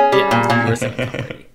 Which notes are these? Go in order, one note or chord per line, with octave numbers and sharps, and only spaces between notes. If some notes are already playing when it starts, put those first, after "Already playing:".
Already playing: C#4 G#4
G3
A#2
A#2